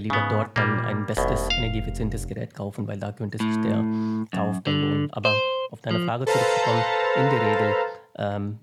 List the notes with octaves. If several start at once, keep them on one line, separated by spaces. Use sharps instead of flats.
G#2 C#3 B3
A#2 G3 A#3
F1 C2 B2
F5
A2
F#2
D3
C5
F3
A4 B4 C5 F5 A5 A#5